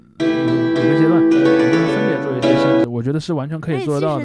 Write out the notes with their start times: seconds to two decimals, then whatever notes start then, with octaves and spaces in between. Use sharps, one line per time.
0.20 E3 A3 E4 G4
0.48 E4 G4
0.75 E3 A3 E4 G4
1.31 C#3 G3 B3 G4 B4
1.45 A4 C#5
1.59 B4 D5
1.73 A4 C#5
1.86 C#3 G3 B3
2.42 C#3 G3 B3 C#4 E4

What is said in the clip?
嗯呃五五个阶段，你对它分别做一些限制，我觉得是完全可以做到的。